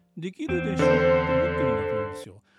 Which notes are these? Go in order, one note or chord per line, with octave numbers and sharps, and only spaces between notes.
E2 C4
D3 C5